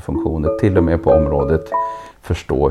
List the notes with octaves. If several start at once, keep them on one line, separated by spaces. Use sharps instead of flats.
E4
A4 C#5
E4
A4 C#5
A4
E5 B5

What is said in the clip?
funktioner, till och med på området förstå